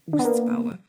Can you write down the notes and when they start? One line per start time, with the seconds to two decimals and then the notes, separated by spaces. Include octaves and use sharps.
0.13 D4
0.19 B3
0.25 A#3